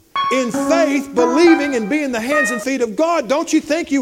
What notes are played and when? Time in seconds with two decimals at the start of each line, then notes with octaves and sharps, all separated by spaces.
0.16 C#6
0.54 C#4
1.18 E4
1.47 G5
2.32 D#5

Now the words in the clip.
in faith, believing and being the hands and feet of God, don't you think you